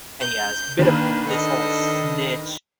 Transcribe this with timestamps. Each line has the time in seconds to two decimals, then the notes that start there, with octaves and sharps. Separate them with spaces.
0.20 G6
0.79 D#3 A#3 D4 B4
1.29 D4 A4 D#5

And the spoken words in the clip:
a uh, bit of this whole snitch